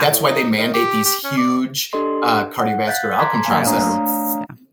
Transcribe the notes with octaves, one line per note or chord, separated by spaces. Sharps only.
A2
D#4
D#3
G4
G4
C#4
D5
D4 G4 A4 D#5 C6
F#5
F5 F#6 G6 A6 B6
A5 A#5 C6 D6 G#6 B6
A#3 F5 G#5
A3 D4 C#5 F5 A#5 D#6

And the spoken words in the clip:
That's why they mandate these huge uh, cardiovascular outcome trials, Trials. that are Yeah.